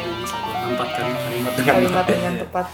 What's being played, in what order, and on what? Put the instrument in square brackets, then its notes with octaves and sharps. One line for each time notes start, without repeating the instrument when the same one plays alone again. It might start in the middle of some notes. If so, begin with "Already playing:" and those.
Already playing: [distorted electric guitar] G3
[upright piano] D6
A#5
A5
F#5
D#5
[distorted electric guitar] D#3 [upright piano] D#5
[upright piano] F#5
[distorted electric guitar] D3 [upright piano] D#5
[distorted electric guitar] C3 [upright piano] D5
[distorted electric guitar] C3
[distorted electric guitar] A#2 [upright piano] D#5
[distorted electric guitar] A2
A#2
[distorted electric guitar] A#2 [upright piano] D5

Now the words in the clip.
lebih bisa dia menempatkan kalimat dengan Kalimat dengan tepat.